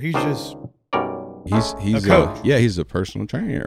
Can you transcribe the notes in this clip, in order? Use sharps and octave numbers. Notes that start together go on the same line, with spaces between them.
C#2 D#3 D4 D#4 F4 C5
B1 F#2 G3 A#4 C#5 D5
G#3 A3 C#4
A2 G#3 A3 D4 D#4 F4